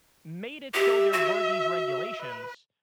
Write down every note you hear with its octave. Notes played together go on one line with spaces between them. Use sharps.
G4 E5
F#4
B4